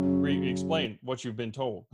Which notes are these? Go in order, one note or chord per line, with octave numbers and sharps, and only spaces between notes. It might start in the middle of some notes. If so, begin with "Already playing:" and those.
Already playing: F#2 C#3 F#3 C#4
C#3 F#3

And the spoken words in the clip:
re- explain what you've been told.